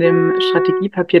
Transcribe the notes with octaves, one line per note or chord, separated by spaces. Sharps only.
F#4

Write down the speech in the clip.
dem Strategiepapier